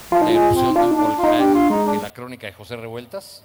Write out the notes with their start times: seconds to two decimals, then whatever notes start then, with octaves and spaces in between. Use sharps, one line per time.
0.12 F3 F4
0.21 D#4
0.29 G#3 F4
0.55 C4
0.70 D#4
0.76 D4 F4
0.91 D#4
0.97 D4
1.18 F4
1.23 D#4
1.39 D4 G4
1.54 F4
1.70 G#3 D#4
1.87 D4